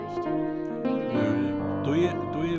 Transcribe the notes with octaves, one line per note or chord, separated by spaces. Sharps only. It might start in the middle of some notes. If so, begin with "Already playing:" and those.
Already playing: G#1 F4 G#4
F4
D#3 D#4
A#3
C4
G2 D4
G1
G#2 F4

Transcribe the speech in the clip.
ještě někdy? Eh, to je, to je